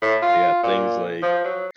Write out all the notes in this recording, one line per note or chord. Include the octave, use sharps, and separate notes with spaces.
A2
F4
A#2
F3
F#3